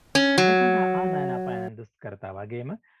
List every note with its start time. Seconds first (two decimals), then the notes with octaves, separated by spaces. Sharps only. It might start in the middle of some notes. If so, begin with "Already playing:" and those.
0.15 C#4
0.38 F#3